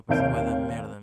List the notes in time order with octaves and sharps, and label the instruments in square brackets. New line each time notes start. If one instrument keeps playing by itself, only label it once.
[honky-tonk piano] D#2 C3 C#5 F5 G6 D7